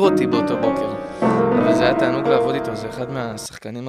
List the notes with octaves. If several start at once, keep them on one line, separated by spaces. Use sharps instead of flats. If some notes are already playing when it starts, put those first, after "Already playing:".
G2 D#3 F#3 D#4
D4
C4
C#4
C2 C3 F3 A3
A#3
B3
D#4
E4
F4
E4
A#3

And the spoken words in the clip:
אותי באותו בוקר. אבל זה היה תענוג לעבוד איתו, זה אחד מהשחקנים